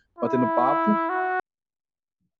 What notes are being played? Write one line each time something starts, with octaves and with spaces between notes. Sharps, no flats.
E4
F#4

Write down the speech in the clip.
batendo papo.